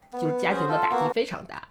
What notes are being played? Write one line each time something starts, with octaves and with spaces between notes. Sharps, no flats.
B3
C#4 F#4 G#4 C5
F4 A4
A#3 B3 F#4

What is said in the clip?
就是家庭的打击非常大。